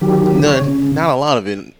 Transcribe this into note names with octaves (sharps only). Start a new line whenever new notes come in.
D#3 F#3 G4
C#5
C#3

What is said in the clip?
none, not a lot of it.